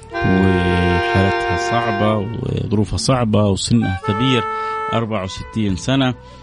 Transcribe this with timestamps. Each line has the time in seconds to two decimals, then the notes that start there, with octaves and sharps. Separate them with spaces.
0.14 F4 G4 A#4
3.82 G5
4.03 A4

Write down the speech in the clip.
وحالتها صعبة وظروفها صعبة وسنها كبير 64 سنة